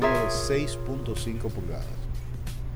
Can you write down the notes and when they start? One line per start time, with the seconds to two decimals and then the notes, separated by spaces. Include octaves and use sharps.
0.02 F4 G#4 A#4 C#5 E5